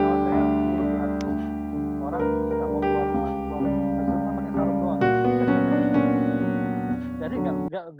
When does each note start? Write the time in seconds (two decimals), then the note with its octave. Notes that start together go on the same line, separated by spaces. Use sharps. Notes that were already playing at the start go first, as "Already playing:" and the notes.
Already playing: D2 D3 G3 G4
0.32 D2
0.79 D3 G3
1.26 D2
1.73 D3 G3
2.13 B4
2.19 D2 A#4
2.51 A#4
2.67 D3 G3
2.82 G4
3.14 C#2
3.60 C#3 G3
4.07 C#2
4.54 C#3 G3
5.01 A#2 F#4
5.24 B3
5.47 F#3 C#4
5.71 D4
5.94 A#2 C#4
6.42 F#3
6.88 E2
7.35 D3 F#3